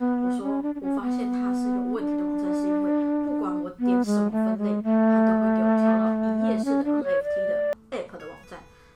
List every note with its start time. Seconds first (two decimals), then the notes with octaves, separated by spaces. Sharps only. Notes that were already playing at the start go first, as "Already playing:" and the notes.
Already playing: B3
0.42 C#4
0.63 D4
0.75 D4
0.82 C#4
1.01 B3
1.98 D4
3.79 B3
4.06 G#3
4.32 A3
4.58 G#3
4.83 A3
6.65 C#4
6.84 D4
7.04 C#5
7.23 D5